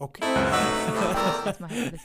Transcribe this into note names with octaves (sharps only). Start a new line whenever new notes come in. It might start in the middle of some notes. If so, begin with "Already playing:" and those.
A3 C4 D#4 E4
C#2 F#2 F#6
F#3 A3 D#4 B4 F#5 C#6 E6
A2 C3
E2 A#4 D5 G5 E6